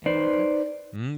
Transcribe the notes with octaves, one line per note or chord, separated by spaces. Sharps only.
D#4 B4 C5 D5